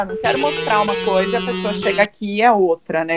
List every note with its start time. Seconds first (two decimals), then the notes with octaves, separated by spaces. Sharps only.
0.09 A4
0.25 E3 G4
0.35 F3
0.41 E3 A4
0.57 A#4
0.72 A4
0.88 F#3 A#4
1.04 A4
1.20 G4
1.35 F#4
1.51 F#4
1.67 G#4
1.82 F3 G4